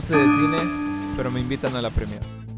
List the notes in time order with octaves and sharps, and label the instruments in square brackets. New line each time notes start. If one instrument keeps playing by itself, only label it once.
[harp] D4 D#6 G#6 D7